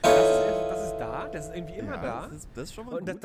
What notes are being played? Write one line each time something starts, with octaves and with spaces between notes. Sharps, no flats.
E3 D#4 F4 A4 C#5